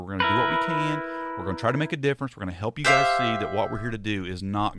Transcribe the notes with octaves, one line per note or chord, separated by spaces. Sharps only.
E4 A#4 B4
G4 C5 E5 F5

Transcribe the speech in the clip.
We're going to do what we can. We're going to try to make a difference. We're going to help you guys see that what we're here to do is not